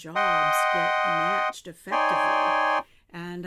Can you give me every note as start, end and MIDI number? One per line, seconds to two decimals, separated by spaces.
0.16 1.49 75
0.16 1.49 78
0.16 1.49 79
0.16 1.49 84
0.16 1.49 87
1.92 2.78 63
1.92 2.78 73
1.92 2.78 74
1.92 2.78 79
1.92 2.78 80
1.92 2.78 84